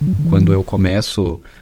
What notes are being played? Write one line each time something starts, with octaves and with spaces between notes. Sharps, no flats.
D3
F#3
G2
D3
E3